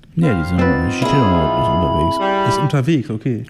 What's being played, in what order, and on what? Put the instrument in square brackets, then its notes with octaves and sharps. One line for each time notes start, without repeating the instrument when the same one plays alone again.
[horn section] G3 C5 F5
[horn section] B3 D#4 F4 [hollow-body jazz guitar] C4 B4 [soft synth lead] A6
[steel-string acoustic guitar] E4 G#4 [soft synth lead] B5
[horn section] G3